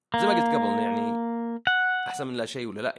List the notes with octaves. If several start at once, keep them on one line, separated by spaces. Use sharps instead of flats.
A#3
F#5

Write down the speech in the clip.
زي ما قلت قبل يعني أحسن من لا شيء ولا لا.